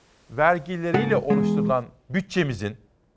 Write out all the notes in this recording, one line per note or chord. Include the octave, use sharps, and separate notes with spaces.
G#2 C#3 F#4 A4 F#5
E2 G#3